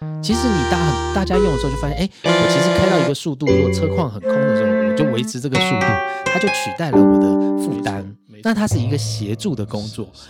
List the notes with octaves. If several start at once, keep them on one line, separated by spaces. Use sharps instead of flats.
D#3
D#2 F4 G4 A#4 G5
A1 G#4 B4
F5
E3 F3 F4 D5
F#2 F#3 C#4 G4 B4 C7
A3 C5
F#3
G4
C5
G#5
G3 D4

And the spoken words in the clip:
其实你大很大家用的时候就发现，哎，我其实开到一个速度，如果车况很空的时候，我就维持这个速度，它就取代了我的负担。那它是一个协助的工作。